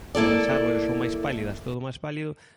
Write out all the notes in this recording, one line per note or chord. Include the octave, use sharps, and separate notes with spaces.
A#3 E4 A4 D5